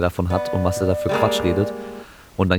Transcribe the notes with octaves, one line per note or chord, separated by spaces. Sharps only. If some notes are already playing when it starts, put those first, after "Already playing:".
B3 D5
G3 G#3 A#3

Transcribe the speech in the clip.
davon hat und was er da für Quatsch redet. Und dann